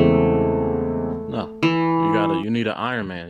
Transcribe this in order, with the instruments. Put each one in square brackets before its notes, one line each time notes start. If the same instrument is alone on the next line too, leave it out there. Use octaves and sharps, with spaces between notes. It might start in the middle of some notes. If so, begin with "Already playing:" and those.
Already playing: [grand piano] E2 C#3 E3 G#3 C4 [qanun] A3
[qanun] E3